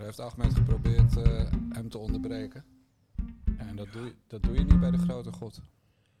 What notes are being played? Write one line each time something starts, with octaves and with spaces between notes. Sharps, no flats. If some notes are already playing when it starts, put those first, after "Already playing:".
C3
A#2
C3
A#2
A#2
C3
C3
E3
A#3
C4
A#3
A3
G3
F3
F3